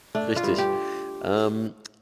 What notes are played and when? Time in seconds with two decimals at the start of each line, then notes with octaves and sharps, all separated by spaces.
0.15 A3 D4
0.36 F4
0.44 G2
0.58 G4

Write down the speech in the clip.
Richtig. ähm,